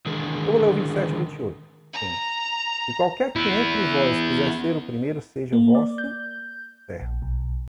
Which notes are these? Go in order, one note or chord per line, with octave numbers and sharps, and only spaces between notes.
D3 D#3 G#3 G#4 A#4
A#5
B3 E4
A#3
D5
G6
A#1
B1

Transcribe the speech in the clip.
Eu vou ler o 27 e 28 apenas. E qualquer que entre vós quiser ser o primeiro, seja vosso servo.